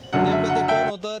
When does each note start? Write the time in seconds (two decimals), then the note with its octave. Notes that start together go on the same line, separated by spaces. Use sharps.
0.13 F#1 F#2 D3 F#3 F#5
0.32 E5
0.49 F#5
0.68 E5 G5